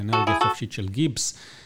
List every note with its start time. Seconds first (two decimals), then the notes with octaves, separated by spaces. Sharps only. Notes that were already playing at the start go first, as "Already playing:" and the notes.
0.13 F#4 A4
0.27 E4 G#4
0.41 F#4 A4